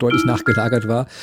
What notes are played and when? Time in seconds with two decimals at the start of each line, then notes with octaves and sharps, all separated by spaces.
0.10 D#4 E4 E6 F6 D7 G7
0.46 F6 G#6 C7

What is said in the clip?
deutlich nachgelagert war.